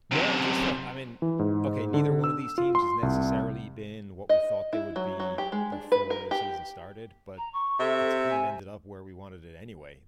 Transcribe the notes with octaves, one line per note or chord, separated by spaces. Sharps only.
F#2 C3
E3
G#2
D3
E6
F4
C6
C2
D#5
E4
F#3
F#3
G4
G#3
D4
B4
A#4
G4
A#5
C#6
C3 A4 E5
G#5